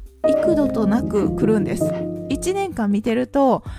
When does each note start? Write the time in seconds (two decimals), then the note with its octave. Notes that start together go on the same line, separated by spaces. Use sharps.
0.24 D#4 D#5
0.34 D5
0.43 G#3 D#5
0.63 C4
0.83 G#3
1.03 F3
1.22 F3
1.42 F3
1.61 F3
1.81 F3 D#5
2.00 D#4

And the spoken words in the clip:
幾度となく来るんです。1年間見てると